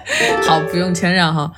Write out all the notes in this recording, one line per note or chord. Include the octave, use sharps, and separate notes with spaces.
A#3
A4
G4
C#5
D5